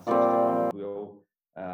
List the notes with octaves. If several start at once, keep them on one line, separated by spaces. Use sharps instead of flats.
A#2 G3 C4 D5